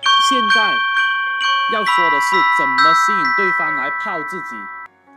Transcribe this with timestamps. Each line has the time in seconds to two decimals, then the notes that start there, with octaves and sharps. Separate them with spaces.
0.03 C#6 G6 D7 G7
0.49 C#6 G6 D7 G7
0.95 C#6 G6 D7 F#7
1.41 C#6 G6 D7 F#7
1.87 B5 E6 B6
2.32 B5 E6 B6
2.78 E6 G6 B6
3.25 B6